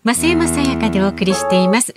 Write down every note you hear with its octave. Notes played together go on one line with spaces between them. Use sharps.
E2
G#4 A4 C#5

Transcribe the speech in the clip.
増山さやかでお送りしています。